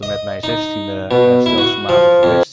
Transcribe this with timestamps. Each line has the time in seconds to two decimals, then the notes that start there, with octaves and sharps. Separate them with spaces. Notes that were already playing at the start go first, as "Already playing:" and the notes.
0.03 D#5
0.43 D#4
1.11 B2
1.46 E4
1.58 F#4
1.89 F3
2.23 F2